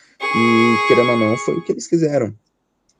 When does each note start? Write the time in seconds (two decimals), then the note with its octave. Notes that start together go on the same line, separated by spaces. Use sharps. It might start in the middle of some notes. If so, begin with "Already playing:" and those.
0.21 G#4 C#6